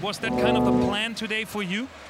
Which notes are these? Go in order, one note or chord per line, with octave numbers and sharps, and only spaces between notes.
D2 B2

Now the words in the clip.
Was that kind of the plan today for you?